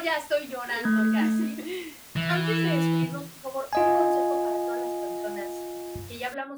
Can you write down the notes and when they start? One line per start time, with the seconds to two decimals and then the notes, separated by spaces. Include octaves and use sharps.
0.84 A3 G#6
2.16 E3
3.73 F4 D#5 G#5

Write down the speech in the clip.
ya estoy llorando casi. Antes de despedirnos, por favor, un consejo para todas las personas que ya hablamos